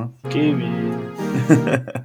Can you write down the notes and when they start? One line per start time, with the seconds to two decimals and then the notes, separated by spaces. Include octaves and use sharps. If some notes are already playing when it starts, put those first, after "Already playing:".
0.23 C3 F3 A#3 G#4
0.71 G#4
1.18 D#3 G3 A#3 G4 A#4